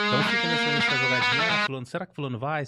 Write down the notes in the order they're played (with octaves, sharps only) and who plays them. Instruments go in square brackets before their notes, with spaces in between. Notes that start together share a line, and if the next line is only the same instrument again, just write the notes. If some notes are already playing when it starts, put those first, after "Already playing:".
Already playing: [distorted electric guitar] G#3
A3
A#3
A#3
B3
B3
A#3
A3
G#3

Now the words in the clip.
Então fica nessa, nessa jogadinha, ah, fulano, será que fulano vai?